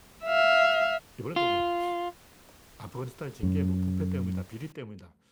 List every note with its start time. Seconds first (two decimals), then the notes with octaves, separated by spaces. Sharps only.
0.25 E5 F5
1.36 F4
3.43 F#2